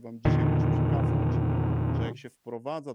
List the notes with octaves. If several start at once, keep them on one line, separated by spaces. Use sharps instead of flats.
E2 A#2 D3 D#3